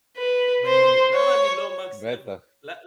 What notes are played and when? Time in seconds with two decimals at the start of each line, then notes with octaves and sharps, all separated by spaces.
0.18 B4
0.67 C5
1.14 C#5